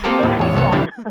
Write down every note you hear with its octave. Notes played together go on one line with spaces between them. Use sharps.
A#3 C4 F4 G4 A4 A#4
D#2 A2
E2 C#5
G1 C2 B3 A4 C#5
D3 E3 G3 D4 E4 G4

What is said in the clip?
都太短了，